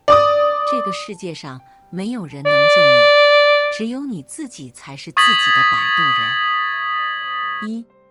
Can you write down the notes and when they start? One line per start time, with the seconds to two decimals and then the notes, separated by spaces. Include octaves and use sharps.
0.08 D5 D6 D#6
2.46 D5
5.17 C#6 D#6 G#6 A6 B6 F#7